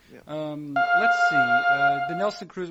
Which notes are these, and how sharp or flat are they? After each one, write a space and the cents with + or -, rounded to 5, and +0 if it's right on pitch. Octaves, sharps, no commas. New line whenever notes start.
F5 +15